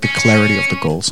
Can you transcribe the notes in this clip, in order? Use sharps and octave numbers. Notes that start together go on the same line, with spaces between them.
C#4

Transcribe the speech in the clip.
the clarity of the goals.